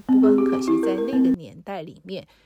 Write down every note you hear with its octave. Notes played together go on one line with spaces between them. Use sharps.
C4
G#4
G4
G4
E4
A#4
A#4
C4